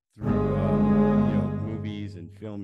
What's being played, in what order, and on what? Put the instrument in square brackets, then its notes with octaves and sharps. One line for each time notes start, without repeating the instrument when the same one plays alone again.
[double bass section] G1 G#3